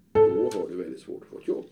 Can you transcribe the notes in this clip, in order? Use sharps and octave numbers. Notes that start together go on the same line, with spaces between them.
A4